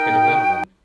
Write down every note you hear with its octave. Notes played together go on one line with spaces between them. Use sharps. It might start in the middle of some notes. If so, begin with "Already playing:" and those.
Already playing: D#4 A#4 G5
F#4
D#4